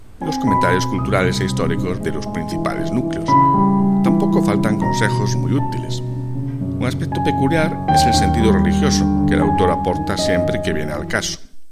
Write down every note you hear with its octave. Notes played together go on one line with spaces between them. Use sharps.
C4 G#5
B2 B5
B2
C2 D#6
G3
C4
G#2
G#3
G#3
E3
E3
E3
C#3 B5
G3
G3
E3
E3
C#3
B2 A#5
B2
C#4
B2 A5
B2
C#4
C#3
F#2
C#3
F#2 G#5
C#3
F#2
D#2 G5
D#2
G3
G3
D3
D3
F#2 G#5
F#2
D#3
F#2 D#5
D#3
F#3
E3